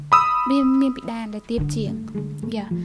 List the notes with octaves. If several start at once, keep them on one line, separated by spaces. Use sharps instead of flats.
B5 D#6 E6